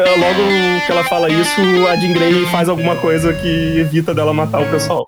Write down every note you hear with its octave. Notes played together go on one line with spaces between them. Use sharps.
F4
F2
D4
C4
G5
G#3
D4
G4
G#4
G#5
C4
F3
B2 C#5
F#1 E2
A2
D#3 C#4 C#5